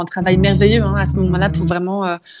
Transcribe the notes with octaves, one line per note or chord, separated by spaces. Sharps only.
F#3
D#2 C#3 E3
D#3
F#3
E3
D#3
E3